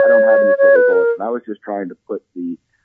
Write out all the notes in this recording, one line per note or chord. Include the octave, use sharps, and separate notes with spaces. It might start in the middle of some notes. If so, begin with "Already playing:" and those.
Already playing: C#5
C#5
B4
A#4